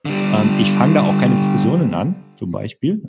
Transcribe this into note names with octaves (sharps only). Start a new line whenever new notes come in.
D3 G3